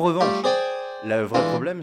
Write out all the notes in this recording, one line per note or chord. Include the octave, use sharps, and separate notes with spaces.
G3 A3 F4 G4 A4
G#4 C5 D5 G5 G#5
E3 G#3 D4 F4 A4